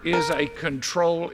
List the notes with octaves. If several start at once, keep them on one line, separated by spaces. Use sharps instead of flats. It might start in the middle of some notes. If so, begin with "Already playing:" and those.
A#4